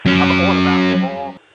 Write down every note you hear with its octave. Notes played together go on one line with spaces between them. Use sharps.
F#3 C#4